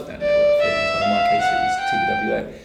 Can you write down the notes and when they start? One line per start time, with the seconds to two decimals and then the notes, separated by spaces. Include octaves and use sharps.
0.22 D5
0.62 E5
1.01 F5
1.41 F#5
1.80 G5